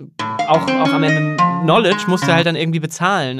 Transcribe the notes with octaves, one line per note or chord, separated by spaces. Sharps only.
A2
F5
F#2
C4
C#4
D#5
F3
G#3
C#3